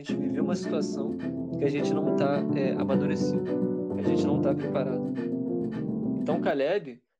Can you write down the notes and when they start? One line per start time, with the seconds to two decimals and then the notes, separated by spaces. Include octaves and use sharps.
0.09 C3 F3 G#3 C#4
0.23 F2
0.37 C3 F3 G#3 C#4
0.51 F#3
0.65 A3 D4 F4
0.80 F#3
0.93 A3 D4 F4
1.08 F2
1.22 C3 E3
1.36 F2
1.50 C3 E3
1.64 D3
1.78 G3 C4 E4 G4
1.93 D3
2.06 G3 C4 E4 G4
2.20 D3
2.35 F#3 A3
2.49 D3
2.63 F#3 A3
2.77 G2
2.92 D3 F#3 B3
3.06 G2
3.20 D3 F#3 B3
3.34 F#3
3.48 B3 D4
3.61 F#3
3.76 B3 D4
3.90 G2
4.04 D3 F3 A#3 D#4
4.19 G2
4.33 D3 F3 A#3 D#4
4.47 D3
4.61 G3 B3 D4 G4
4.75 D3
4.89 G3 B3 D4 G4
5.04 C3
5.17 F3 A#3
5.32 C3
5.46 F3 A#3
5.60 D2
5.74 C3 D#3 G3
5.88 D2
6.02 C3 D#3 G3
6.16 B2
6.30 F#3 A3 D4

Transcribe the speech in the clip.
a gente viver uma situação que a gente não está é, amadurecido, que a gente não está preparado. Então Caleb,